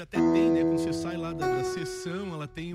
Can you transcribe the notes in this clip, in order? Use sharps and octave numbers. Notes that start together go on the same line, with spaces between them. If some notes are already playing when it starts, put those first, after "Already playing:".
E2
F#4